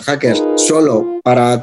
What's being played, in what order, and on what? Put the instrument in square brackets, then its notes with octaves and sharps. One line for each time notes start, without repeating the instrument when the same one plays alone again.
[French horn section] D#4 F4 G#4 A#4 B4
F4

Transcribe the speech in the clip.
hackers solo para